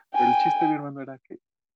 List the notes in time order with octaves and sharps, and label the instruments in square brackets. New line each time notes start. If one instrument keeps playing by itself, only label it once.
[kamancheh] G5 G#5